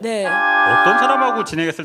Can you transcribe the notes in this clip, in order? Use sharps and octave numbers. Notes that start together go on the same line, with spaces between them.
D4 F4 G4 G#5